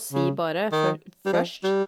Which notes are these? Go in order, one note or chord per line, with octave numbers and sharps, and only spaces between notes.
C#3
D#3
G3
F3
G3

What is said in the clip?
si bare først